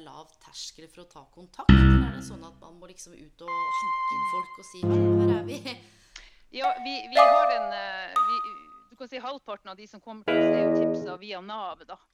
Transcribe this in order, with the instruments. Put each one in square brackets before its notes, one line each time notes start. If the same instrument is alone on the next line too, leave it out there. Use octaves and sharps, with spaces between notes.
[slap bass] C2
[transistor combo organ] C6
G#2 F3
[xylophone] F#5
D5 E5 F5 G#5 D6 D#6
D#6
[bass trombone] E2 [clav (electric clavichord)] E4 B4 F5 [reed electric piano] G#4 [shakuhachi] D#5